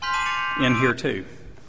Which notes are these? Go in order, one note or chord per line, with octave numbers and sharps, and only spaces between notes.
G#5 C6 F6 G6 B6 F7
A5 D6 G6 C7 D#7 F#7
D6 A6 C#7 F7
G6
E6 D7
C6 D6 D#6 D#7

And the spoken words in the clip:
in here too.